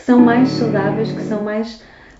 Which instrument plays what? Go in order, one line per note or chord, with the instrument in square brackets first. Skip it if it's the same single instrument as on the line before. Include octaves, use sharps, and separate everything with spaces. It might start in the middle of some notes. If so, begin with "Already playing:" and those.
[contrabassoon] G#1 [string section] A2 D3 D#3 [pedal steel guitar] F#3 [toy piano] D#4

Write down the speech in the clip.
são mais saudáveis, que são mais eh,